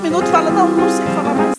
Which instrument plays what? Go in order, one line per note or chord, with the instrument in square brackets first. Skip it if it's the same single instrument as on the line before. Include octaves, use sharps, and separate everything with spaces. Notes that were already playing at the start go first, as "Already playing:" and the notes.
Already playing: [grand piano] G3
[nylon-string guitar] F3
[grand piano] C4 F4 G#4
[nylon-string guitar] E3
[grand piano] G3
C4 F4 G#4
[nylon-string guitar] F3 [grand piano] G3
[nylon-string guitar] A#3
[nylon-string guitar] G#3 [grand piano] C4 F4 G#4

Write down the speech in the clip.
minutos e fala: Não, não sei falar mais